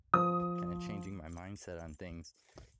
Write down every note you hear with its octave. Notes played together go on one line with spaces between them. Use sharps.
F3 D#6